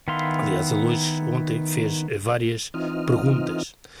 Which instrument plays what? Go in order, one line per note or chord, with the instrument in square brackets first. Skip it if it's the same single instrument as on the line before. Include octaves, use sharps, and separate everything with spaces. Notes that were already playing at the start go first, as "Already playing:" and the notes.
[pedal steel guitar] D#3 B3 E4 F5 C6
[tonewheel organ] E3 C4 D#4 F4 D#5 F6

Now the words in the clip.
aliás, ele hoje, ontem, fez várias perguntas.